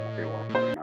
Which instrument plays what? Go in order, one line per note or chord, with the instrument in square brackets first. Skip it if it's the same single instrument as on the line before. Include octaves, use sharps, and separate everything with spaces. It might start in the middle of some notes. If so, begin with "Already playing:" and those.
Already playing: [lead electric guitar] A2 [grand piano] C#5 D#5
[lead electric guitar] A2
[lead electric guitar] A#2 [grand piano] C5